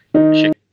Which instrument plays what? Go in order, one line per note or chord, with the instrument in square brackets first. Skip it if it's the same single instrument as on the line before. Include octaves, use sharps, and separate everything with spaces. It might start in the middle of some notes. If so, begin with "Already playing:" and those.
[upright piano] D#3 D#4